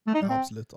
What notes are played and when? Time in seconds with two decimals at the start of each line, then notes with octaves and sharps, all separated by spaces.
0.07 A3
0.14 D#4
0.22 G3
0.29 C4